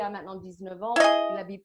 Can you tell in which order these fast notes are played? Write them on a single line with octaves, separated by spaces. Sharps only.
E4 D#5 G#4